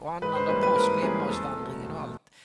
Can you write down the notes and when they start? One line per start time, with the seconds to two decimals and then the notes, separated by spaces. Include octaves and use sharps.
0.22 G#2 B4
0.35 C5
0.49 E3 G3 A#3 C#4 B4
0.63 B4
0.75 G#2 A#4
1.02 E3 G3 A#3 C#4 G#4
1.29 E2 A4
1.57 B2 F#3 A3
1.83 E2